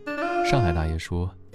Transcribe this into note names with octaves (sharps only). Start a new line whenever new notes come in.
D4
D4
F4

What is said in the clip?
上海大爷说，